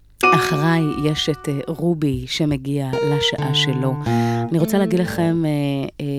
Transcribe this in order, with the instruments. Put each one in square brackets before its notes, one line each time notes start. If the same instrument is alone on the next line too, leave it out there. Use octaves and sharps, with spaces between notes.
[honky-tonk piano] F#4 D6 D#7
[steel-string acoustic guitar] A#4
D3
A#2
A3
G2